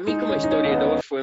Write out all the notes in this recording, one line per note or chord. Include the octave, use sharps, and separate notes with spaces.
G#3 D#4
C#4
D#3
D#4
C#4
D#2
B3